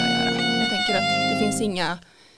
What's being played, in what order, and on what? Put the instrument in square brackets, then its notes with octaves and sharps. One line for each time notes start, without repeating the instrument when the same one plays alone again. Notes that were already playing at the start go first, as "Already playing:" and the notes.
Already playing: [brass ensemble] F#1 F2 C#3 F3 A#3 [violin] F#5
[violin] F#5
[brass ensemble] G#2 D#3 G3 C4 [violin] F5